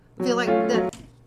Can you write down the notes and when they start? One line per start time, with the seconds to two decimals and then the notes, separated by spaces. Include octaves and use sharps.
0.20 F#3
0.47 A3 C#4 F4
0.74 F#3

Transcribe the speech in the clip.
feel like that